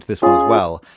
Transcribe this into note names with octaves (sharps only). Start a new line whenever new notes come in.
C#4 F4 G#4